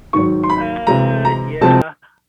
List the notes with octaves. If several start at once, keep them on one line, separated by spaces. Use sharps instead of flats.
G#2 D#3 F#3 C#6
C6
B5
C3 E3 G#3 A#5
A#5
C3 F3 G#3 C4 A5